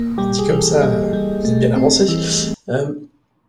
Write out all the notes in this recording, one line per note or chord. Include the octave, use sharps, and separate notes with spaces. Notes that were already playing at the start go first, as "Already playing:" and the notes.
Already playing: A#3
G3 G4
G#4
E3
A4
G3 D#5
G3
A3
C4
E3